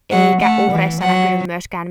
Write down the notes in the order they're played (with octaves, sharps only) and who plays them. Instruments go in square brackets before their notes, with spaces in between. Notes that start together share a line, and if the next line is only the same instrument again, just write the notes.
[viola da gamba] F#3 [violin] F#5
[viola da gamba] A3 [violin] F#5
[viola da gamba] E3
[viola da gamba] F#3 [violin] F#5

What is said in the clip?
eikä uhreissa näkynyt myöskään